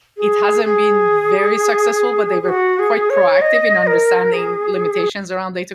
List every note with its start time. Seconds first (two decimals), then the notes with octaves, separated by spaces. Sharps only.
0.17 G#4
0.65 G#4
2.43 G#4
2.49 F#4
2.79 G#4
3.10 C#5
3.41 D#5
3.87 A#4
4.33 G#4